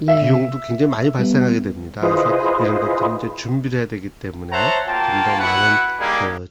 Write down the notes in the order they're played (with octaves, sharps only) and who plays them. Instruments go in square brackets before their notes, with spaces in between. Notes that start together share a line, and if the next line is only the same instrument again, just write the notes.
[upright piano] E5
[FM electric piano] G3 B3
[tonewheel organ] E4 F4 G#4 B4 C5 D#5
[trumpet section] C5 C#5 E5 F#5 A5 A#5
A#3 F4 F#4 G5 A5
E4 F#4 B4 F#5
G3 A#3 D4 D#4 G4 G#4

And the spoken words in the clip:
예. 비용도 굉장히 많이 발생하게 됩니다. 그래서 음. 이런 것들은 이제 준비를 해야 되기 때문에 좀더 많은 그